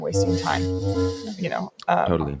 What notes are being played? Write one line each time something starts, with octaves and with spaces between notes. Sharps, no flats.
G2
F#2
F#2
G2
F#2